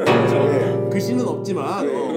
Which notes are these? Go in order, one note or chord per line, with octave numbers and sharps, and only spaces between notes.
A#2 C#3 F3 G3 F#4 G#4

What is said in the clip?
그렇죠. 예. 글씨는 없지만 예.